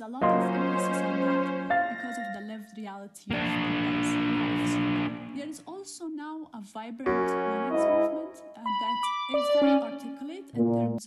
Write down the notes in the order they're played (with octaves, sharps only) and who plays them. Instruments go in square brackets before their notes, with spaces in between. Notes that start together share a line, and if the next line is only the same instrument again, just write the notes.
[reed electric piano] F#3 A#3 F4 [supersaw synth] C#4 C5 [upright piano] D#5 C6
[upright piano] F5 A6 [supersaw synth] A#6
[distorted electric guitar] A#3 D4
[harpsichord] F#2 [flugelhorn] C#4 [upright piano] F#4
[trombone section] G#2 E4 [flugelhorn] D#5
[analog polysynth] B5
B5
D6
D5
D5
C#4
[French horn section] A#2